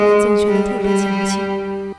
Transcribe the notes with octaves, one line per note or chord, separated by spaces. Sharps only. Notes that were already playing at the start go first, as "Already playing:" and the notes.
Already playing: G#3
G3
G3